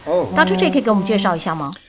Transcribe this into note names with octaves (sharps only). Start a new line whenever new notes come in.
F#3
G3